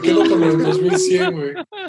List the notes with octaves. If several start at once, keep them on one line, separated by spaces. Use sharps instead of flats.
E4
F#4